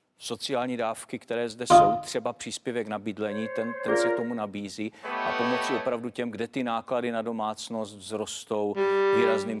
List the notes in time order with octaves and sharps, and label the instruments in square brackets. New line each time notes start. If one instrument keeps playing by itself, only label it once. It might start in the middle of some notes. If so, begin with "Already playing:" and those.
[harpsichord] D#4 F4
[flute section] C5 C#5
[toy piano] C#4 G#4 D5 [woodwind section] F4 A#4
[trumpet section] A3 B3 G4 B4 C#5 D#5
[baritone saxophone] G3